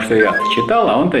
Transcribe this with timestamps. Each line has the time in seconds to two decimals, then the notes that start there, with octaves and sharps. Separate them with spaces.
0.18 G6
0.25 C6
0.32 G#6
0.39 C6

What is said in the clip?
что я читал, а он-то